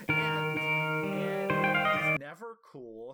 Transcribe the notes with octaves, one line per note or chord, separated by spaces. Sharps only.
D#3 A#4
D#3 A#4
G3
D#3 C5
G5
F5
D#5
D#3 D5